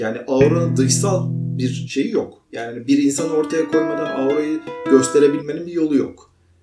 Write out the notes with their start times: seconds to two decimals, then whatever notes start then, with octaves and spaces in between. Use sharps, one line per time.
0.40 B2 E3
3.18 D4
3.51 A#5
3.72 E4
4.06 G#5
4.30 F5
4.67 B4
4.86 E4
5.20 B4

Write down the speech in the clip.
Yani aura dışsal bir şeyi yok. Yani bir insanı ortaya koymadan aurayı gösterebilmenin bir yolu yok.